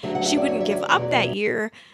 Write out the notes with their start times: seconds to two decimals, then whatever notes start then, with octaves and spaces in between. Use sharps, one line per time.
0.03 D2 D3 F#3 E5
0.15 F#5
0.25 E5
0.37 D5
0.49 C#5
0.60 E5
0.71 D5
0.93 E2 B2 F#3 D5
1.17 E5